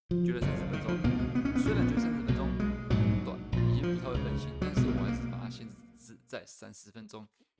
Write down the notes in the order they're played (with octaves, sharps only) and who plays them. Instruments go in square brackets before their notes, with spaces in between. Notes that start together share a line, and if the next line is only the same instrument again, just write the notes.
[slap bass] F3
F#1 F2 C#3
D#3
F3
C#2 B2 A#3
G#3
B3
C#4
B3
A#1 A#2 C#4
B3
A#3
B1 B2
G#3
A#1 G#2 F#3
A#1 A#2
F3
C#2 C#3
F#3
B1 B2 G#3
A#3
B3
A#3